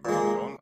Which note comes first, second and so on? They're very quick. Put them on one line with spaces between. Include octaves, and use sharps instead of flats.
A#2 G#3 A#3